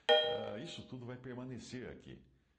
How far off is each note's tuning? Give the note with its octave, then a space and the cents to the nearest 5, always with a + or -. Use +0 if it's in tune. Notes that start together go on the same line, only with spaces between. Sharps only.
A#4 +45 D#5 -30 G5 +40